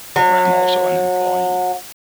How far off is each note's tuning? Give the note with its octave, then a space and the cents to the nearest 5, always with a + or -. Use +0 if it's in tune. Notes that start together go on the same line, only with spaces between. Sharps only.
F#3 -30